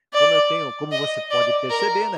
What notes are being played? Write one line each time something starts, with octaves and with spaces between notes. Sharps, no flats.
D5
D#5
D5
A#4